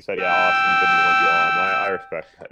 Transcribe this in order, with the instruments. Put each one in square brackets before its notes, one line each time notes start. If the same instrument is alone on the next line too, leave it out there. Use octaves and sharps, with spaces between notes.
[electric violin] G5 E6